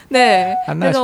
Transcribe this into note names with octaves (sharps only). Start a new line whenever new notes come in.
F#5